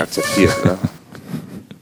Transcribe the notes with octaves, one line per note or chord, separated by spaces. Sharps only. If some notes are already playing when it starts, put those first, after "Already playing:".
C#5
D5
C#5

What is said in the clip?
akzeptiert, oder?